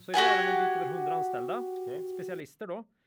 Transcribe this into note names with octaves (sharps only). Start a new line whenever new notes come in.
F#4 G4 F#5 G#5